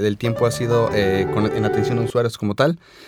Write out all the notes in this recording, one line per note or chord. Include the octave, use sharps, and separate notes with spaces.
C#5
D2 D5
D5
C#3
B4
E2 G4
F#4
D3 G4
A4
D2 A4
G4
D3 F#4
G4